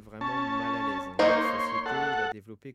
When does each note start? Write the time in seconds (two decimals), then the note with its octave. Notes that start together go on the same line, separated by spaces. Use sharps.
0.21 C#4 A5
1.19 A#3 D#4 C5 C#5 C6
1.86 A4 F#5